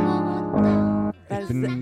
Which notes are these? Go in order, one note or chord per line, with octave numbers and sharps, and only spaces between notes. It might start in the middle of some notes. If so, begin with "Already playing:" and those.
Already playing: G#2 F3 G#3 D4
G#1 G#2 G#3